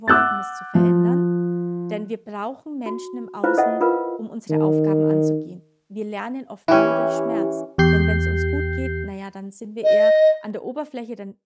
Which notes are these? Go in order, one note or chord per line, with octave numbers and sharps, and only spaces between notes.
F#5 D6 E6 F#6 G6 A6
F3
F#4
E4 F4 B4 C5 F5
A4 D#5 E5 F#5
F4 A#4 B4 F5
D#3
E3 C#4 E4 G4
E2 G4 G6 C7
D#5